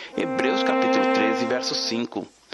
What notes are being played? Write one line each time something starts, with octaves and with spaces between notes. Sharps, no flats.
A#3 C4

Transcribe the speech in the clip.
Hebreus capítulo 13, verso 5.